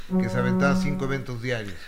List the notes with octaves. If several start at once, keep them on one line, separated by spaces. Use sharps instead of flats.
F#3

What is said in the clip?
que se aventaba cinco eventos diarios.